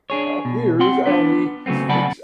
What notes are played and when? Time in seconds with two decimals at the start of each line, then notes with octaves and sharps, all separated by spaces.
0.10 D4 G#4 C#5
0.45 B2
0.79 C4 F#5 C6
1.06 B3 D4 B4
1.66 C#3 F#3 A3 B3 C4
1.89 C#3 D5 F#5 A5 B5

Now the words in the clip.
appears and he speaks